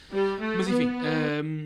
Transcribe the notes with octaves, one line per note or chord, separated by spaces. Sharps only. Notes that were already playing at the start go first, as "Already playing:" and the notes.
G3
A3
B3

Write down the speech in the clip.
Mas enfim,